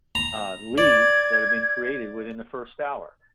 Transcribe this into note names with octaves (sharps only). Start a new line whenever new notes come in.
A#5
D5 G#6